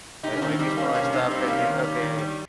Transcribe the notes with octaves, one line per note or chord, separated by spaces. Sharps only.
C3 D#4 G4
C#4
D#3 C4 D#4
G3 C4 D#4
G3 A#3 C#4
C3 A#3 C#4
C3 C4 D#4
G3 C4 D#4
C3 A#3 C#4
D#3
G3
D#3
G3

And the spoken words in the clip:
eh, Hoy mismo he estado aprendiendo que